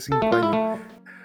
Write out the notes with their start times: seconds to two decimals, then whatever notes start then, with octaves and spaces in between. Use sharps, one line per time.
0.12 A4
0.22 A3
0.32 F4
0.43 E4
0.53 A3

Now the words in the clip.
5 años.